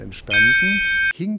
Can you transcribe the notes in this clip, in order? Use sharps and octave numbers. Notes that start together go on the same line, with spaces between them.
G6 C#7 D#7 G7